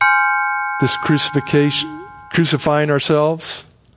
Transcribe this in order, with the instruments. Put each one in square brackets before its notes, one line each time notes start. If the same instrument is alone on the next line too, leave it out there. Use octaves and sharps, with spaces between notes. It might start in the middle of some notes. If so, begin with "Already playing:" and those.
[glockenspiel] G#5 C6 F6 G6 C#7